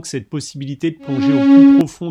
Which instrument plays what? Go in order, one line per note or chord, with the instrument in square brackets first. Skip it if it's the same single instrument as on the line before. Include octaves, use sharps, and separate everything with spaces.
[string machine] C#4